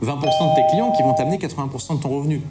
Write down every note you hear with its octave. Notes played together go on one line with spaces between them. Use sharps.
D#5 G5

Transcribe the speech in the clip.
20% de tes clients qui vont t'amener 80% de ton revenu.